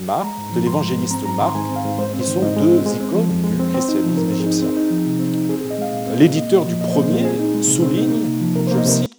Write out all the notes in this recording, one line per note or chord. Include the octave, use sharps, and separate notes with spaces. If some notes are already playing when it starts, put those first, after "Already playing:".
G#3 A#5
G#2
F3
G#2 C6
G#3
G#2
C4 A#5
G#2 A#5
D#3 C6
G#2 G#5
C4
F5
G#2
G#3 C5
C4
C5
D#3
G#2 D#5
G#3
C4
G#3
C4
F3
F2
G#3
C4
C4
D#4
F3
G#2 A#4
C4
G#4
D#4
C4
D#4
F3
C3
C4
D#4
C4 G#4
G#4
A#2
D#5
G#3 F5
A#2
C4
A#2
A#3 D#5
A#2
F3
A#2 D#5
C5
A#3
G#4
A#2 F4
C4 G#4
D#4
G#3
C3
C4
D#4
A#3
C3
F3
C3 A#4
C5
A#3
D#5
C3 A#4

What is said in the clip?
l'évangéliste Marc, qui sont deux icônes du christianisme égyptien. L'éditeur du premier souligne je le cite,